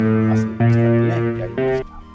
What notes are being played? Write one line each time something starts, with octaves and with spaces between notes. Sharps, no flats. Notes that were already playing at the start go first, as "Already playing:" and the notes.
Already playing: A2
A#2
C3